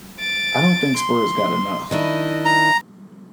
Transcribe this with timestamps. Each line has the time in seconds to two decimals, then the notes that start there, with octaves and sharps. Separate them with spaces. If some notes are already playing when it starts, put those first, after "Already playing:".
0.20 A6 D7
0.96 C6
1.91 D#3 D4 E4 D#5
2.45 A#5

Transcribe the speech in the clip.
I don't think Spurs got enough.